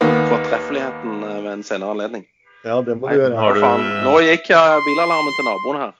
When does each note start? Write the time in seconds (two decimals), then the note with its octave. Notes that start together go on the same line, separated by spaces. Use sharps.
0.01 D#2 D#3 A#3 B3
3.37 E5
4.71 C6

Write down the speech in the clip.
fortreffeligheten eh, ved en senere anledning. Ja, det må du gjøre. har du- Nå gikk bilalarmen til naboen her.